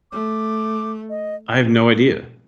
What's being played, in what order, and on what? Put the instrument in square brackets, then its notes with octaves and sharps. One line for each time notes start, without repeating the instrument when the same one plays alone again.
[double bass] A3 [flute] D6
[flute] D#5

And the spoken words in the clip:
I have no idea.